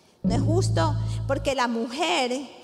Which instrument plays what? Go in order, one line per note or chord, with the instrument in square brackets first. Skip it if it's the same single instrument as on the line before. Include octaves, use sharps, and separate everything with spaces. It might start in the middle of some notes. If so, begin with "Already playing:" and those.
[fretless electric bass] A1 F#3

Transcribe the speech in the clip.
No es justo porque la mujer